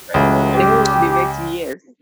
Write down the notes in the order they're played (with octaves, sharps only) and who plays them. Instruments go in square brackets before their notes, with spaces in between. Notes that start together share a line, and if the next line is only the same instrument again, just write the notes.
[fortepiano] C#2 [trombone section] A2 E3 F#3
[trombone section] G4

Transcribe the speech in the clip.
Like the whole world affects me, yes.